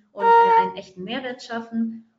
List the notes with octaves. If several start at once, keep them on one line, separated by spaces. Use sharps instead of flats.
A#4